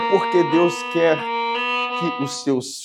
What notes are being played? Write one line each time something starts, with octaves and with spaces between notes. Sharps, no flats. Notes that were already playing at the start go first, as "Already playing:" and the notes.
Already playing: A#3
B3
A#3
B3
B3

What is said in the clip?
porque Deus quer que os seus